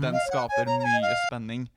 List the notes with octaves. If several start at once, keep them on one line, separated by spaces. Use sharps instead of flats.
D#5 F5
C#5
F#5
C#5 G#5
C#5 A#5
A#5
G#5
D#5
F5